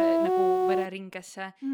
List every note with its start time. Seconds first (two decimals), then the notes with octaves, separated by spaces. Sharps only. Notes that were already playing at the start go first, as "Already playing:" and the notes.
Already playing: E4
0.27 F#4